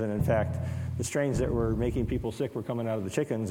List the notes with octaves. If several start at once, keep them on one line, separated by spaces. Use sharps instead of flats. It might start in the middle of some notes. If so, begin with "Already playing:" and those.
F2 B2 D3 E3
G1 C#2 A#2 D3